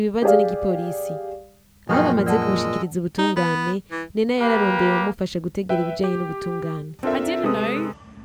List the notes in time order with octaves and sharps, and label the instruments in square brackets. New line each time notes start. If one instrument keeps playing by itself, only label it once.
[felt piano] G4 G#4 D5 F5
[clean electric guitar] F#2 F3 [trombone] A#2 [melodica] F#4 G#4 D#5 [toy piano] B4 G5
[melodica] G#3 D#5 E6 [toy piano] D5 F#5 A5
[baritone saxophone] D#4
B3
E3
[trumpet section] A#3 G4 B4
[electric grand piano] B4 E5 G5
G4
C4 D4 F4 A4 A#4 E5
C3 G#3 A4 B4 D#6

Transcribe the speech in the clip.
ibibazo n'igipolisi. Aho bamaze kumushikiriza ubutungane nena yararondeye umufasha gutegera ibijanye n'ubutungane. I didn't know,